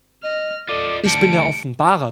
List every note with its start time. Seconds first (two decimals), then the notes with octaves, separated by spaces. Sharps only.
0.23 D#5 F6
0.69 F4 A4 D5 D#5 D6
1.05 D2 G3 A5 C#7 D7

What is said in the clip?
Ich bin der Offenbarer.